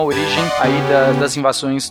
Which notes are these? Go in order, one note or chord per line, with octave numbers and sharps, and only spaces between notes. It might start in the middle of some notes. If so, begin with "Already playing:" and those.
G2 G4 B4 A5 G#6
D5 D#5 F#5 C6
C#3 B3 C#4 G4